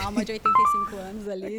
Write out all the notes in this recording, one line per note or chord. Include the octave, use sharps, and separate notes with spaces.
E6
C6
D6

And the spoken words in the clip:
Alma de 85 anos ali.